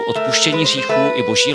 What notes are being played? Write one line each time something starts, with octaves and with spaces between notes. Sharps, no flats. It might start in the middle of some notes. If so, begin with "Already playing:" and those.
Already playing: A#4
A3
G#3 B4
C5
C5
A3 B4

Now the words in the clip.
odpuštění hříchů i boží